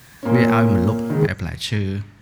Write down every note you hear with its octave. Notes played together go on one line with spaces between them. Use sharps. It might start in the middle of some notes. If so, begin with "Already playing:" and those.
A#2 A#3 C#4
D#3 G#3